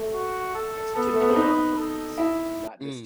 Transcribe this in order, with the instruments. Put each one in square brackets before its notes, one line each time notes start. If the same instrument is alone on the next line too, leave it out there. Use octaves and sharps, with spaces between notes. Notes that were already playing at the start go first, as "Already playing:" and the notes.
Already playing: [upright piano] A3
[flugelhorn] F#4
A4
[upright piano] B3 [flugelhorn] A4
[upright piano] A3
B3
C4
[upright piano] D#4 [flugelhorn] B4
[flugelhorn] A4
[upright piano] E4